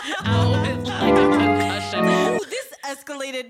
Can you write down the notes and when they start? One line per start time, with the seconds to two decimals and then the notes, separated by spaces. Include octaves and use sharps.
0.20 E2 G#2 B4
1.00 D2 G#3 D4 F4 G4 B4
1.34 G2 G#4 F5
1.94 F3 A3 D4 E4 F#4 D#5